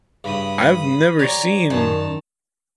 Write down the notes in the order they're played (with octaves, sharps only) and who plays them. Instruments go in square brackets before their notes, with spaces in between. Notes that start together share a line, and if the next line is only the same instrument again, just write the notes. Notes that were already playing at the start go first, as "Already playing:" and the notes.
[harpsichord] G2 C#3 [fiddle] B5 D#6
[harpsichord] G4 C#5 [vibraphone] D5 [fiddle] A#5
[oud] F#2 [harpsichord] D#3 [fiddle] A5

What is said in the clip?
I've never seen